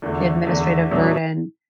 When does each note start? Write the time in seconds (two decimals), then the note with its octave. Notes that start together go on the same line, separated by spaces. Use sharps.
0.02 E2 D3 A3
0.47 E2 D3 A3
0.91 B2 F#3 A3 D4